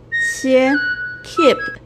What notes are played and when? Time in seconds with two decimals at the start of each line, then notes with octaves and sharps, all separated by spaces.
0.12 A#6
0.67 G#6
0.74 F#6
1.37 E6
1.59 G#6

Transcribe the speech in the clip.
切，keep。